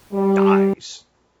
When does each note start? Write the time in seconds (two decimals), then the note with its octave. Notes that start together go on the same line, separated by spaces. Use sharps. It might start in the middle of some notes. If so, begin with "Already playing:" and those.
0.12 G3